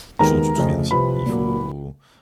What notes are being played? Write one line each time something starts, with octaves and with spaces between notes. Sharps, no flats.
D#2 D#3 G#3 B3 A#4 A#5
F2 C#3 F3 A3
C2 C3 F3 B4 B5
A#2 F#3 A#3